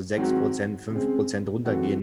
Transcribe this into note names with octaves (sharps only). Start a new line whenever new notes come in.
G#2 D#3 F#3 C4 F#4
C#3 G#3 C4
G#2 E3 C4 F#4 A4